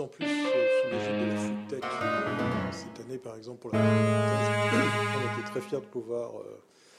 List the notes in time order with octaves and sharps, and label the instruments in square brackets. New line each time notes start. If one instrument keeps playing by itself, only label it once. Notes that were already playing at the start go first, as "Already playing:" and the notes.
[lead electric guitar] D4
C5
G#2
[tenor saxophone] C3 [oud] A#3 F#4 D#5
[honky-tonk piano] A2 [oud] D4 [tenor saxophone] D#4
[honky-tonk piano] G#3 E4
[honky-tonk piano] B2 [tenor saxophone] E3
[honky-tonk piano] C#2 F#2 [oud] B2 A3 B3
[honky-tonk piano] A1 F#2 [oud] C#4
[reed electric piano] A2 A3 E5 [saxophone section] G#3